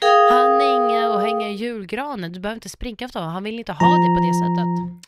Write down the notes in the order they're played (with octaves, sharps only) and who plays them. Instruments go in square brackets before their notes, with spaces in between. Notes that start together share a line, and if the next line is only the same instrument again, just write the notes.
[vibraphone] G#4 A#4 F5 G5 D#6
[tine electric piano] F3 A#5